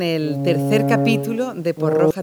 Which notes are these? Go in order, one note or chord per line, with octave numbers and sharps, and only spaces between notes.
C#3
D#3